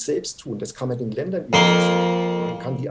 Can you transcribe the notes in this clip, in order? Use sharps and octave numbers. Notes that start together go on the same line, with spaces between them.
F2 A#3 C6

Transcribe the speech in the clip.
selbst tun, das kann man den Ländern überlassen. Man kann die